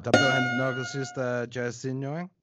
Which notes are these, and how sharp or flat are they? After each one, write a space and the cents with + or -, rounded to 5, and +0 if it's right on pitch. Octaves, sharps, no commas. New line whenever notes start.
F5 +45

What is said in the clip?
der blev han nokket sidst af Jairzinho, ikke?